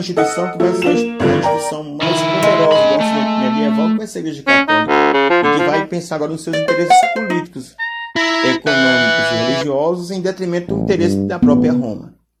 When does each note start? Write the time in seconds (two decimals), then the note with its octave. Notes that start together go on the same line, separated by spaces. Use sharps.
0.17 A4 D#5 F#5
0.60 F3 F#3 A3 A4
0.82 D4 F4 E7
0.93 A#3
1.20 G#1 G2 D3 F3
1.43 A#4 D5 G5 A#5
2.03 D#3 E4
2.43 G#3
2.72 D4 B5
3.00 A3
4.48 C#4
4.68 D#4
4.87 D2
5.13 C#3
5.30 F3
5.43 D3
5.59 F3
5.72 G3
6.53 D5
6.68 C5
6.90 F#5
7.03 F5
7.16 C5
7.30 D#4
7.79 A#5
8.16 E4 A#5
8.67 B4 E5 F#5
10.67 A1
10.97 G2
11.43 A1 B3